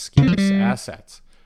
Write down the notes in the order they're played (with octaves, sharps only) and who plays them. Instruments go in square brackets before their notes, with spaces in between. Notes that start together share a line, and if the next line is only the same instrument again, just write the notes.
[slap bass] C#3
C4
F3
G#3
G3